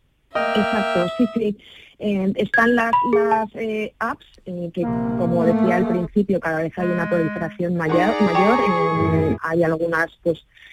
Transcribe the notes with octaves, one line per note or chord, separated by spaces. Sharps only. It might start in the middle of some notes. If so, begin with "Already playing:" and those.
A#3 D#5 E5 G5 F6
G#6
B5
G#4
A5
A#1 C3 A#3
A3
G#3
D#4 G#4 A#4 D5 F#5 A#5
G5 C#6
F#2 A2 E3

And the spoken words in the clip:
Exacto, sí, sí. Eh, están las, las eh, apps eh, que, como decía al principio, cada vez hay una proliferación mayor. mayor hay algunas pues,